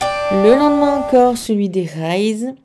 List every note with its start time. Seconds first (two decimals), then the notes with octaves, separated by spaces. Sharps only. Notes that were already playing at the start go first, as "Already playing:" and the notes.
0.01 D4 G5